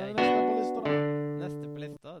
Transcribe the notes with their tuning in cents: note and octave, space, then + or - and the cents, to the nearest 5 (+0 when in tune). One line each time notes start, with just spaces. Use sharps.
B3 +0 D4 +0 F#4 +0
D3 +0 D5 +0